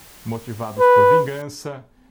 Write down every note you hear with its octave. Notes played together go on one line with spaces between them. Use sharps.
B4